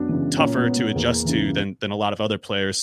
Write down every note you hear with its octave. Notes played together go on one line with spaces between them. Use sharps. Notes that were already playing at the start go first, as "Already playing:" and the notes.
Already playing: F#2 B3 D4
C#3 E3
A#2 A#3 C#4
B3
B3
E2 A#3
C#3 E3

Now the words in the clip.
tougher to adjust to than than a lot of other players.